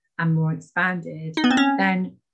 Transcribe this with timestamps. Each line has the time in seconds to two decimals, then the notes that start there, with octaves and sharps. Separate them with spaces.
1.37 D#4
1.44 B3
1.51 C4
1.57 C#4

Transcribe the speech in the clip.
and more expanded, then